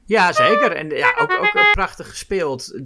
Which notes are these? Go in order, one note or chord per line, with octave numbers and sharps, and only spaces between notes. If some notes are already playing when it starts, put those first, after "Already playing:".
D#5
D5
B4
A#4
F#4
G#4
G#4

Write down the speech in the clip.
Ja, zeker. En ja, ook, ook prachtig gespeeld.